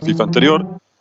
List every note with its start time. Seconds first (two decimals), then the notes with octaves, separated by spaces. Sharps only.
0.02 D#3
0.06 E3
0.28 F3
0.42 G3
0.49 F#3